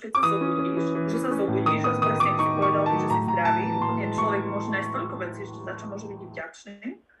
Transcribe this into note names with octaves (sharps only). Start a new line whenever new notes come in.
D6
E3 D#6
C#4
C#4
E3
E3
E3
C#4
A2
D#3 D#6
B3 D#6
D#3 D#6
D#3 D6
D#4 C#6
D#3
C#6
D#3
A5
F#3
A2 A#5
A2 A#5
A2 A5
E3
A2 C6
G#3
A2 C#6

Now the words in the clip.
keď sa zobudíš, že sa zobudíš a presne ako si povedal ty, že si zdravý, úplne človek môže nájsť toľko vecí, za čo môže byť vďačný.